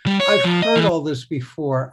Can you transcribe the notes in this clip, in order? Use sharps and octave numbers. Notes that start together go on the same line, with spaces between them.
G3
C#5
F3
D#5
E3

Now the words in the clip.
I've heard all this before.